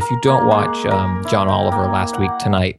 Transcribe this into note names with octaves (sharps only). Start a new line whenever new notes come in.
A#4
A#3
G#3
A#4
E4
G5
A#3
F#5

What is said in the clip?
if you don't watch um, John Oliver last week tonight,